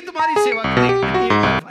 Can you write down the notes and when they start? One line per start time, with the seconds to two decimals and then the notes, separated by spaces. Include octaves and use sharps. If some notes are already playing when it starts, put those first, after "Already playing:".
0.19 A#5
0.36 G#4
0.52 C#7
0.64 C2
0.77 B2
0.89 G4
1.02 C2
1.14 F#4
1.30 G#2
1.43 C2